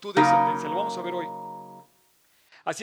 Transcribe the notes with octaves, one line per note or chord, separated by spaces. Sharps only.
C#3 F#3 A#3 D#4 A#4